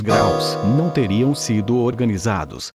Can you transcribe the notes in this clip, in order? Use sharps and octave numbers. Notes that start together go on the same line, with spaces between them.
D#3 B3 F4 G4 C#5